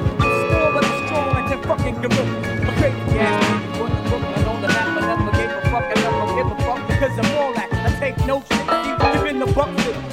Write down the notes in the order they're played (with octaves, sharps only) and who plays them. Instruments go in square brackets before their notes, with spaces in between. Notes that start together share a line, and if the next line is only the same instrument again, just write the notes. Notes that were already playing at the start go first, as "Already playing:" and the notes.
[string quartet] A4 B4 C#5 [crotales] D6 D#7
[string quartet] F3 C4
[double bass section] A1 A#2
[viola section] G#3 D#4
[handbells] F#6
E4
C6
G6
D7
C5
A4
A#5
F#4
[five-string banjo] A#3 E4 [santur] E5 E6
[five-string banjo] C#4 A#4 G#5 [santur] B4 D5 G5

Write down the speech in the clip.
I'm small but I'm strong like that fucking gorilla. Crazy ass nigga put the Brooklyn on the map. I never gave a fuck, I never give a fuck. Because I'm all that. I take no shit, see, giving the buck to